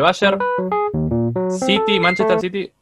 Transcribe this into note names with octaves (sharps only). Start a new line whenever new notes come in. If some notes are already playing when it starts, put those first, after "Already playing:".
G3
B4
F#3
G#4
D#2
A#2
F#3
C4
A4
C7
A3